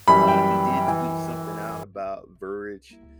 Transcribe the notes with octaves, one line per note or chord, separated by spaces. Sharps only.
F#2 E3 G3 B5
G5
E3